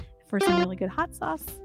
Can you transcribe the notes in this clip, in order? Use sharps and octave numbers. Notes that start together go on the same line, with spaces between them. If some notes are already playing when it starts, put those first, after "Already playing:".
G4
F4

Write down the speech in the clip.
for some really good hot sauce.